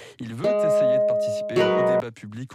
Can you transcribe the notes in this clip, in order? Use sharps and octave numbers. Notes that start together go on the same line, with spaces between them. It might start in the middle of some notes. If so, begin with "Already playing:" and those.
G#3
F#3 G#3 A#4 B4